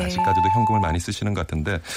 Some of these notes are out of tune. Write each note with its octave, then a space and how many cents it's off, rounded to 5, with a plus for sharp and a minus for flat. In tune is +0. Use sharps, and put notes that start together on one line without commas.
A5 -10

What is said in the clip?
네. 아직까지도 현금을 많이 쓰시는 것 같은데